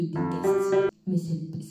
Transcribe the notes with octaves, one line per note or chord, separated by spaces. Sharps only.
F2
G3
G3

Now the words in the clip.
déteste, mais c'est